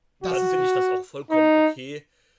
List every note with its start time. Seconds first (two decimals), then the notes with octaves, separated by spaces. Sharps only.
0.24 F#4
1.31 D#4